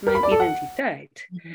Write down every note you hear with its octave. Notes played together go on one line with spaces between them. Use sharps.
A#4
B5
D5
A4
F#5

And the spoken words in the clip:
mijn identiteit.